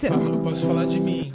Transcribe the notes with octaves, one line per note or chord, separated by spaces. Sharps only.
C3 E3 G3
C3 E3 G3